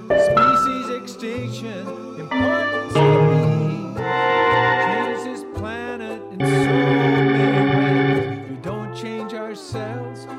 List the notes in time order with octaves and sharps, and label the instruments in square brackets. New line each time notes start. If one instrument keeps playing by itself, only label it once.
[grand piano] D5
E6
[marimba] C4 [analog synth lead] D5
[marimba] A#2 D3 [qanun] D#3 [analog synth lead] G#4
[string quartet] A#4 C5 F#5 A5 A#5
[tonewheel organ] C#3 C#4 G4 F#5 A6